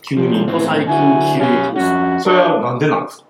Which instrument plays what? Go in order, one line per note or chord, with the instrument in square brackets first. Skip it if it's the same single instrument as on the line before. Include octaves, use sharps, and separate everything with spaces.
[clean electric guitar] C3 D#3 F3
A2 E3 C4
[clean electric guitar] D3 E4 F#4 [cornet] G#5
[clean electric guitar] B1 G4 F5 [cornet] C#4
[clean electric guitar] F2 C#4 [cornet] F#4
[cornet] D4 [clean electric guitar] A#4 C#5